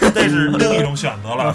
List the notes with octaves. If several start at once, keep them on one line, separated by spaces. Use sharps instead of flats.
D3
A3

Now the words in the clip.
这是另一种选择了。